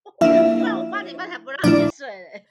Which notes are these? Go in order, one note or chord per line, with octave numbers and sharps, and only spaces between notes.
F3 A#3 D4 E4 F4 E5
A#2 F3 A3 D4 E4 D5